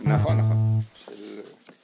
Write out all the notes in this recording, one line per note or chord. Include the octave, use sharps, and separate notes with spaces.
D3
G#2
A2